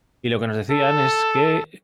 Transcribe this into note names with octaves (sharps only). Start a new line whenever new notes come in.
A4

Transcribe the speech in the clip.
Y lo que nos decían es que